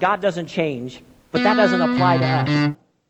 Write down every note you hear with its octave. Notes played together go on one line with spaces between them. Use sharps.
B3
C3
C3
D3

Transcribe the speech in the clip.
God doesn't change, but that doesn't apply to us.